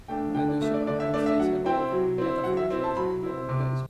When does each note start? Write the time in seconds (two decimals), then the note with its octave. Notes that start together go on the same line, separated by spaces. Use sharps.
0.08 A3 D4 G5
0.34 D3 G5
0.48 D5
0.61 A3 D4 E5
0.74 D5
0.87 D3 D5
1.00 E5
1.14 A3 D4 D5
1.26 E5
1.40 F#3 F#5
1.66 C4 E4 G5
1.92 F#3
2.18 C4 E4
2.44 F#3 F#5
2.57 E5
2.71 C4 E4
2.84 A5
2.97 F#3 B5
3.23 C4 E4
3.49 C3 D6